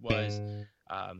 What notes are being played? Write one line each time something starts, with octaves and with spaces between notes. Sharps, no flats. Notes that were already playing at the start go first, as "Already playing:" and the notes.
G#2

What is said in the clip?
was um,